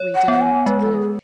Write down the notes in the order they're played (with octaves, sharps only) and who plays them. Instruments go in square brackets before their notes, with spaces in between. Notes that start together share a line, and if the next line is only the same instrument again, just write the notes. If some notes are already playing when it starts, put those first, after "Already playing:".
Already playing: [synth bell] C#5
[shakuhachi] F#5
[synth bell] B3 [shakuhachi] F#5
[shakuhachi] G#5
[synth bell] G#3 [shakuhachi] B4
[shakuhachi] A4
G#4